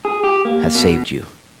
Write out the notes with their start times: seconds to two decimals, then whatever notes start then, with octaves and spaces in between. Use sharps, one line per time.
0.05 G#4
0.24 G4
0.45 A#3
0.75 B2